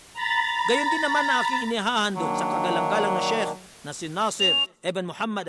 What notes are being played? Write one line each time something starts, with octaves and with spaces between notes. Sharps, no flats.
A#5 B5 A6
D#3 F#3 A#3 D4
C#4 C#5 F7